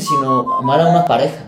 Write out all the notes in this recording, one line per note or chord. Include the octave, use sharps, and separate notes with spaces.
C#6
C#6
C6
B5
F5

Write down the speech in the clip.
sino amar a una pareja,